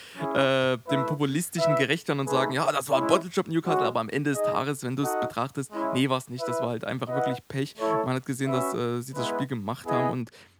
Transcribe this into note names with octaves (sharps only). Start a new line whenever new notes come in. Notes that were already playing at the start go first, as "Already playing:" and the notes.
C#4 E4 G#4
A3 E4 B4 E5
E4 B4 E5
A3 D#4 G#4 B4
G#3 C#4 E4
G#3 C#4 F#4
D#4 G#4 D#5
D#4 F#4 A4 D#5 F#5
G#3 C#4 E4
E4 B4 E5
E4 B4 D#5 F#5
A3 E4 A4 C#5
C#4 F#4 B4 E5
G#3 B3 E4 B4
B3 E4 G#4 D#5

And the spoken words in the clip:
äh, dem populistischen gerecht werden und sagen, ja, das war ein Bottlejob Newcastle, aber am Ende des Tages, wenn du es betrachtest, nee, war es nicht. Das war halt einfach wirklich Pech. Man hat gesehen, dass äh, sie das Spiel gemacht haben und